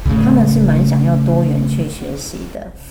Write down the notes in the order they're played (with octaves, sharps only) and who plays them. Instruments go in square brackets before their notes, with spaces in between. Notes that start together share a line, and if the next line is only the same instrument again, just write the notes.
[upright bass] A2 C#3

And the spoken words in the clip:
他们是蛮想要多元去学习的。